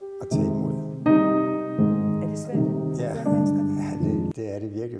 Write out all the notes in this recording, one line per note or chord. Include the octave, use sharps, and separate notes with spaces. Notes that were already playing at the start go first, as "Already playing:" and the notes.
Already playing: G4
C3 D#3 G#3
C3 G3 D#4 D#5
G#2 D#3 G#3
C3 D#3 G3
G2 D3 G#3 D4 D5
F2 C3 D#3 G#3